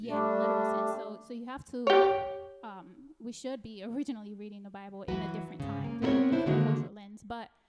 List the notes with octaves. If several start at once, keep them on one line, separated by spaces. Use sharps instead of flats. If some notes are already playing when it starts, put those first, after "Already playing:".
G3 A3 D4
G4 C#5
E3 F#3 F#4 B4
G#2 C#3
A#3
B3 C4 E4 G#4 A#4 C#5
D4 E4 C5
D3 D#3 G#3 A#3 F#4